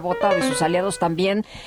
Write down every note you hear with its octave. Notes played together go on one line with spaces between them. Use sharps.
A#4
D5
C#5
C4
B4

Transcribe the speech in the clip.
votado y sus aliados también,